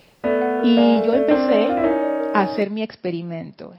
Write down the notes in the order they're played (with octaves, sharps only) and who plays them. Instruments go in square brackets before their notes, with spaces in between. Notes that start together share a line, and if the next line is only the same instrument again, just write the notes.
[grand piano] A3 B3 [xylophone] D5
[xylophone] F#5
A#4
[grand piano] G#3 A#3 [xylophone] D5
[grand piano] A3 [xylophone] D5
[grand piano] A3 [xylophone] D5
[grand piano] C4 D4 [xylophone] A#4
[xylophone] D5
[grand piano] F4 [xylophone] A#4
[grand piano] E4
[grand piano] C#4 D#4 [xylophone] A#4
[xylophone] D5
A#4
G#5